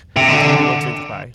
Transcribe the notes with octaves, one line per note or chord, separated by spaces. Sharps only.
C3
D3